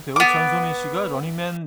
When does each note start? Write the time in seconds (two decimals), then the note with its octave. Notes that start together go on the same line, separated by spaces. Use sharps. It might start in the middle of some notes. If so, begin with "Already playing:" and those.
0.16 B3 D6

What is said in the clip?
배우 전소민 씨가 러닝맨